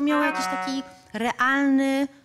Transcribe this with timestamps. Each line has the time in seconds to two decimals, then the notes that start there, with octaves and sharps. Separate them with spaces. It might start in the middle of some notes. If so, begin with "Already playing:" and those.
0.10 C4
0.21 D#4
0.32 F#3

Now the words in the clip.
miało jakiś taki realny